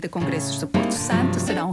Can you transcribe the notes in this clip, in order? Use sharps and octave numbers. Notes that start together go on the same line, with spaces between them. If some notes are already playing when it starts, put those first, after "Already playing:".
A2 C#3
G3 G#3 A#3 C4 D#4 E4
A#2 D3
G2 C3 F3 F#3 A3
C4 D4 E4 A4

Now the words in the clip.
de Congressos do Porto Santo, será um